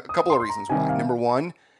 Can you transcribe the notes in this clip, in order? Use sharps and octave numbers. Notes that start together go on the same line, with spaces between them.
D#6
C6
C6
A#5
C3 D#3 G3 G#5
F5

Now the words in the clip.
a couple of reasons why. Number one,